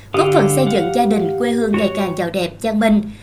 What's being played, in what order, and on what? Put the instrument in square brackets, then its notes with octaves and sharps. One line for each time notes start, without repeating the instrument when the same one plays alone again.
[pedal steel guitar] D3 F5 D#6 [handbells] G4
[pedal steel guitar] F5 F#5
F#4 C#5